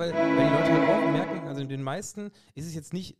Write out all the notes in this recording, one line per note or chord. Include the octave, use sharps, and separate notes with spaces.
D#3 A3 C#4 E4 B4